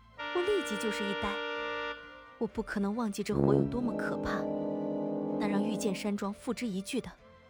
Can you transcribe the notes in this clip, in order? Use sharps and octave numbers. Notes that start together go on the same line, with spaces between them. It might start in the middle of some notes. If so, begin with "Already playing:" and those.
D4 A#4
C#2
D#3 E3 G#3 C4 D4